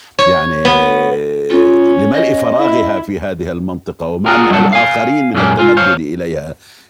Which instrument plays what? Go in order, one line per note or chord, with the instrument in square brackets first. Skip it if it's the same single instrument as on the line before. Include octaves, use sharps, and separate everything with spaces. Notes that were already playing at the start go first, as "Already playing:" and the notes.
[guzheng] C#5
B3
[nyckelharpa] C#4 [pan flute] F4
[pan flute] D#5
[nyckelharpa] E4
[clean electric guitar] F4 F#4 G#4 A#4
C2 G2 F#3 F#5 A5
F5 G#5
F#2 A#2 G#3 A#3 C#4 G4
F4 G#5
C5 C#5 F5